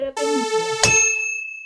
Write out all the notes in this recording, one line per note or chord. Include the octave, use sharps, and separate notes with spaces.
A4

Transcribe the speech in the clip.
la península.